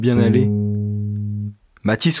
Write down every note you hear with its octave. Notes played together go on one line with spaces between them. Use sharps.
G#2 G#3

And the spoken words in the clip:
bien aller? Matisse